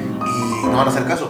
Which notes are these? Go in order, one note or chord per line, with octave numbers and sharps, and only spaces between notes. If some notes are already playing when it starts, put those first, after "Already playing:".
Already playing: B1 A2 G3 C4 D#4
D#6
B5
C6
B1 B2 A3 C4 B5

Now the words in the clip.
y no van a hacer caso.